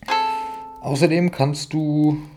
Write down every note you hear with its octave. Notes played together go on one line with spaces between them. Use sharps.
C4 G#4 A4